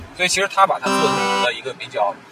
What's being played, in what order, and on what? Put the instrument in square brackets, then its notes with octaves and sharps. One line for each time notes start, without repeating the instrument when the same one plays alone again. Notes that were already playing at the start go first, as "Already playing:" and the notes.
[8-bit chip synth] G3 E6 G6 [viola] C4
[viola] B4 F#5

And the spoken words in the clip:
所以其实他把它做的呃一个比较